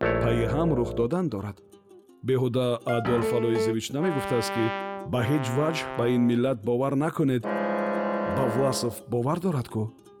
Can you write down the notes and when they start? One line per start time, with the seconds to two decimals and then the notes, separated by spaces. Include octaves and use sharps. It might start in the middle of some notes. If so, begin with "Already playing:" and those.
0.01 A#1 A3 E4 C#5
2.89 F5
3.05 D#1
3.21 A3
3.55 A3
4.01 G3
5.16 C3
7.44 G#2 C#3 E3 F3 G3 G#3